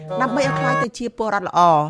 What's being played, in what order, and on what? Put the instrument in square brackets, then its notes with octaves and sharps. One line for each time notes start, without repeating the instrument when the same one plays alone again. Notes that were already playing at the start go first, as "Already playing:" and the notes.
Already playing: [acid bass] D#3
[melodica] F#3
F#3
[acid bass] D#3 [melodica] C#5
[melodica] C#5